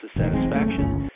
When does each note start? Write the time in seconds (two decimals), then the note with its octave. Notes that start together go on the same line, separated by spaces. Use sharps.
0.16 E1 A1 A2 D#3
0.32 F1 G#3 C4
0.54 F#1 F#2 A3 C#4
0.77 G1 C#2 C#4